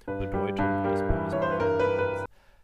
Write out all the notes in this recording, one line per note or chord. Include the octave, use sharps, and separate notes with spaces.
G2 B4
G3
G2
G3 A#4
E3
E3 C#5
C5
B4
G2 A#4
B4
G2
B4